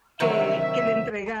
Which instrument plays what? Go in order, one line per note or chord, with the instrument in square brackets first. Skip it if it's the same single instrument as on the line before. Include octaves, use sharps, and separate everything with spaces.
[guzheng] C3 D#3 F#3 [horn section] E5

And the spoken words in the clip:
que, que le